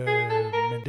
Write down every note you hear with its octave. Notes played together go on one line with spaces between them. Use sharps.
G#4
A4
A#4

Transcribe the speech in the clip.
ikke. Øh, men det